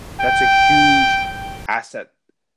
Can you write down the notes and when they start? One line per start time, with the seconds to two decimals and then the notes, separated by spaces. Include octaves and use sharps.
0.21 G5